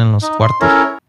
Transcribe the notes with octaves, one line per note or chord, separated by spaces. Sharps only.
D#4
C6
C#4 E4 A4 A#4 C#5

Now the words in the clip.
en los cuartos.